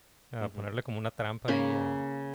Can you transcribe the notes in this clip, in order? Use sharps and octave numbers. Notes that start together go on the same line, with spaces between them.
C#3 A#3 C#4 B5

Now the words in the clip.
a ponerle como una trampa ahí a,